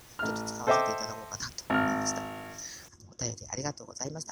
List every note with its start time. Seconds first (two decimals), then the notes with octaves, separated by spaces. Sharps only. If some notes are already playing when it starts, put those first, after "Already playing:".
0.19 A1 F6
0.67 A4 C5 D#5 E5 G5 D6
1.70 G#1 F6